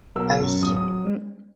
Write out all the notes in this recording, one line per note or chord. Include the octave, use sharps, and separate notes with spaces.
B1 F#3 A#4 E6
F#2
D1 D#6
D#6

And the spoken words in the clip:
Ah oui. Mm.